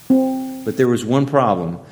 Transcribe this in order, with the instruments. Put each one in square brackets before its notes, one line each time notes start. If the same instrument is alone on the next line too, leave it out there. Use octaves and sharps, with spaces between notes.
[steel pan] C4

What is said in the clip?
But there was one problem.